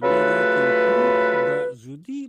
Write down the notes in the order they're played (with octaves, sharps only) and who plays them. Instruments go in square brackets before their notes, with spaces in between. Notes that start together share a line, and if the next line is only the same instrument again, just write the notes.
[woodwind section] C#3 F#3 A3 F4 A4 B4